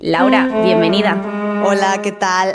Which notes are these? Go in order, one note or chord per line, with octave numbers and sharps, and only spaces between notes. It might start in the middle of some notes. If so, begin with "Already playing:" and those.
C4
A3
G3
G#3